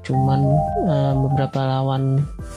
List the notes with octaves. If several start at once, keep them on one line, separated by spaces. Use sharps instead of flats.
F2 D3 G3 G5
G5
D#5
F5
G5
F5
D#5
F5
G#5
D3 G#3 G5